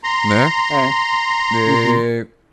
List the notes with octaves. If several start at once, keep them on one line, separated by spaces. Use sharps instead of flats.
A#5 C6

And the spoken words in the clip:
né? É. é uhum.